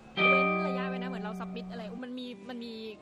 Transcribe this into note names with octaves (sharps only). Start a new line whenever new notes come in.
F#3 G4 D5 D#5